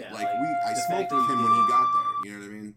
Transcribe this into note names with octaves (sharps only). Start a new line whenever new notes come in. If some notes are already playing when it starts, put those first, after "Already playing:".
F5
D6